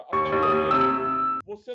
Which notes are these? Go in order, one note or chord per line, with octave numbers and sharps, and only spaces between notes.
D#2 C#6
D#2
D#6
D#2
C3 E6